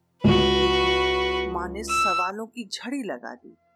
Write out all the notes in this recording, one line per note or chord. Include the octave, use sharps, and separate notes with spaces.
C#2 F#4 B4
E6